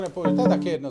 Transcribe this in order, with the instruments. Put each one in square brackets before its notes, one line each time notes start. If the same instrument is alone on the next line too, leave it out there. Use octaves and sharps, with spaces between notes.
[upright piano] D3 [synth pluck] F#3
[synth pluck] F#3